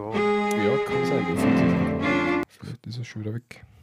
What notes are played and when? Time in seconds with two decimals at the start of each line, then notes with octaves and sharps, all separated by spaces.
0.11 G#3 G#4
0.88 F3 C4 G#4
1.37 F2 A2 D3 G3 A3 C4
2.00 C#4 D4 F4